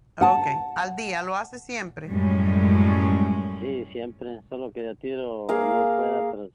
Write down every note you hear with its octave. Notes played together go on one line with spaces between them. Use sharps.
F#5 A5
F#2 A2 G3 G#3 C#4
A#3 G#4 F5